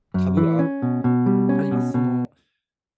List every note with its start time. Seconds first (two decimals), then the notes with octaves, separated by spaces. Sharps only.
0.14 F#2
0.37 E3
0.59 C#4
0.82 B2
1.04 B2
1.26 G3
1.49 C#4
1.71 B2
1.94 B2